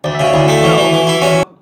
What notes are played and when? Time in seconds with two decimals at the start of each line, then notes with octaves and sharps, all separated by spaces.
0.04 D2 D5
0.15 E5
0.20 C#3 F#4
0.34 D2 E4
0.48 A3
0.63 E3 F#4
0.78 E3
0.93 E3
1.07 E4
1.22 C#4 F#4